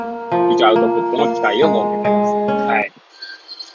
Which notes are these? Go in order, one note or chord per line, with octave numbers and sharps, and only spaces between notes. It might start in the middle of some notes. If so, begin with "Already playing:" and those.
Already playing: A#3
F3
A#3
A#3
G#3
G#3
C#4